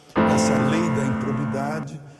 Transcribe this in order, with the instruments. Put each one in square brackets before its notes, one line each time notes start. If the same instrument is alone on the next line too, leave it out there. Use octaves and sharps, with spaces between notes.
[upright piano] A1 G2 F3 C4 E4 [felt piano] A3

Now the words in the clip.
essa lei da improbidade